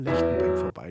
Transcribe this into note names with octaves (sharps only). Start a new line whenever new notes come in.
E2 E4
F#3